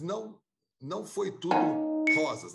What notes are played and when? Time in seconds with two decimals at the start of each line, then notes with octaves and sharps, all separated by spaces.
1.51 A#3 C#4 D#4
2.07 C#7